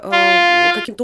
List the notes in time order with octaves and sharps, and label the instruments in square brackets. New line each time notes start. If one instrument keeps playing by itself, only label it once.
[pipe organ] F4